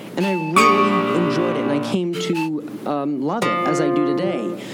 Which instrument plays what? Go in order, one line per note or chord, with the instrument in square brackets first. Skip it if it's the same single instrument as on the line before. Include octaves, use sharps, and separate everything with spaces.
[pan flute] A5
[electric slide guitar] A#2 D4 [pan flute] G4 [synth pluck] C#6 D#6 D7
[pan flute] A4
A5
[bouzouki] F3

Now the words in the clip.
and I really enjoyed it, and I came to um, love it as I do today.